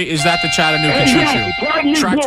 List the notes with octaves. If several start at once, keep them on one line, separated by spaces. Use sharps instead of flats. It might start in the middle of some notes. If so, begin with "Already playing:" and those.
F5 G5